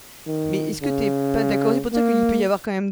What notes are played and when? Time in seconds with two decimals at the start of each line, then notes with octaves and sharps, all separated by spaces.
0.27 D#3
0.82 C#3
1.93 A#3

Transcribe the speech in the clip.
Mais est-ce que t'es pas d'accord aussi pour dire qu'il peut y avoir quand même